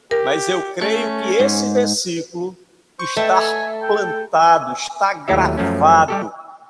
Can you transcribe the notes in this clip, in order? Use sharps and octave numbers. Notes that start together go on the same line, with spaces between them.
G4 A#4
A3 C#4
G#2
C5 C#6
A3 A4 B4 D#5 E5 G5
G#5
G5
D#2 F#3 A3 E4 G4 E5
F#2 F3 A3 C#4
G3 G4 A4